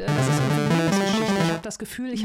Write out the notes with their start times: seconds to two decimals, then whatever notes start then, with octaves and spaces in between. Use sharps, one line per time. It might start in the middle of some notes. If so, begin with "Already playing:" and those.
0.08 D3
0.18 C3
0.29 D3
0.39 C3
0.49 D3
0.70 E3
0.92 G3
1.13 A3
1.27 G3
1.40 E3